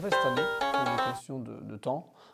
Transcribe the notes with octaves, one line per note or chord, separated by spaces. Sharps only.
G3 C5
G3 A#4
C#3 C#4
C#4
G3 C#4
C4